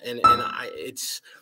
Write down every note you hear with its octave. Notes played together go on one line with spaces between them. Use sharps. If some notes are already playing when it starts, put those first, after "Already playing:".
E6